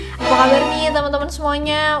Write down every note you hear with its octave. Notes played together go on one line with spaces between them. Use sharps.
B3 E4 B4 D#5 F#5 A5
A#5